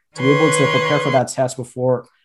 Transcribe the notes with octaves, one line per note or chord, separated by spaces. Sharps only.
D#3 B4 C#5 C6